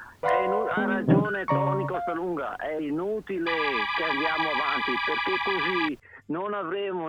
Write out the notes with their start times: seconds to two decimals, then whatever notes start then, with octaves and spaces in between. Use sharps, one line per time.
0.23 B4 D5 F5 F#5 B5 C6
0.77 G#3 B3
1.08 C3 D#3 F3 G3 C#4 D4
1.25 F#6
1.48 C#3 D5 A#5 C#6
1.94 F5
3.47 G#5 B5 D6